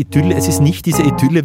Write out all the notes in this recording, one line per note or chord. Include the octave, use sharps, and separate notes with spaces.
F#2
B1 G#4
F3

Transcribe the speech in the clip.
Idylle. Es ist nicht diese Idylle,